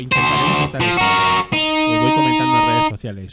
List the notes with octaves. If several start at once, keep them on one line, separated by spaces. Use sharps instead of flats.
D2 C5
F3
F#4 A#4
D#4